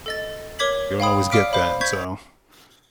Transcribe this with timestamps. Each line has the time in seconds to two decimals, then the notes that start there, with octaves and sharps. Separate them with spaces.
0.06 A4 D#5 A6
0.59 A#4 C#5 D6 G#6 B6 F#7
1.00 F5 G5 B5 D#6
1.31 D5 F5 D6 F6 B6 D7
1.53 C5 F5 B5
1.81 C#6 G6 G#6 B6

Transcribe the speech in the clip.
You don't always get that, so